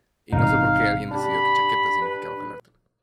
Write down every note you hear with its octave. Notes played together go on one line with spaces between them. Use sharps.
A1 G#2 C3 D#4 F5
D4 G4 B5
B4